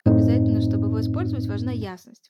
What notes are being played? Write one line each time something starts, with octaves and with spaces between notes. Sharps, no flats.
F#2 A2 C4 D#4